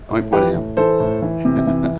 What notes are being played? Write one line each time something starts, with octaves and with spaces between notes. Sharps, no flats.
A2
E3 G4 B4
A2
E3 A4 C5
A2
E3
C3
E3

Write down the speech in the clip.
Don't point at him.